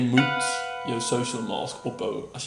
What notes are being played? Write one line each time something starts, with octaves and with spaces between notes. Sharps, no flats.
B4 F5 F#5